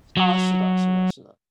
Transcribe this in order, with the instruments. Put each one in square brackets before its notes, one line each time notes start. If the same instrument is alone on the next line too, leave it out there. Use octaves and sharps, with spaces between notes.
[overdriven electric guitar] F#3